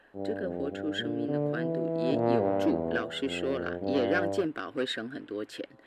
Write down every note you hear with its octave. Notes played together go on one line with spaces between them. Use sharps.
G2
F2
G2
A#2
D3
E3
A#2
G2
E2
F2
G2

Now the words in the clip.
这个活出生命的宽度，也有助。老实说了，也让健保会省很多钱，